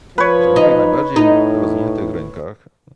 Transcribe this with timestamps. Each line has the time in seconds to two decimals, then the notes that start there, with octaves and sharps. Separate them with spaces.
0.18 F3 B4 C#5
0.56 D#4
1.16 A2 D#4